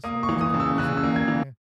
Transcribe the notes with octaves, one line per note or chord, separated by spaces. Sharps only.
A#3 D#6
C#6
E3
D#6
C#3
E6
C#3 F#6
E6
A#3
G#6
E3